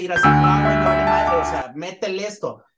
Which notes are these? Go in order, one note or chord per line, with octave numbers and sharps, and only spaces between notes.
G6
D2 D3 E6
E6
E5
E5
A5
D6